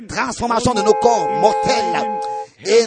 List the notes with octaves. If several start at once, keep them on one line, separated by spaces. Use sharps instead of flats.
A4 C5 G#5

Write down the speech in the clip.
transformation de nos corps mortels et